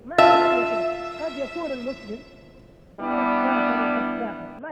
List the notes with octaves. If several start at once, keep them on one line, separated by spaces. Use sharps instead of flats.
F4 E5 A5
G3 B3 D4 E4